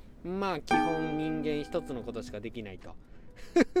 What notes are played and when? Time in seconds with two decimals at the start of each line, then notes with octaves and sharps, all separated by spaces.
0.71 B3 D#4 G#4 G5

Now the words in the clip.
まあ基本人間一つのことしかできないと。